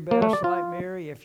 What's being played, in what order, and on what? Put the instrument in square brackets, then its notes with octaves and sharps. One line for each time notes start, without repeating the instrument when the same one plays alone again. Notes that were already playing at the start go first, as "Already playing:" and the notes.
[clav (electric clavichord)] A#3
A3
D5
F4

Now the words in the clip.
best like Mary, if